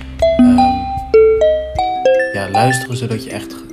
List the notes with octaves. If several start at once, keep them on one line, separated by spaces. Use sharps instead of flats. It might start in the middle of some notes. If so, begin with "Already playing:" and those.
E5
B3
G5
A4
D#5
F#5
C5
A6
G5
A6